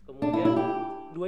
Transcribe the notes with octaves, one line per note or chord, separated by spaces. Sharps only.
D4
E4
E4
G4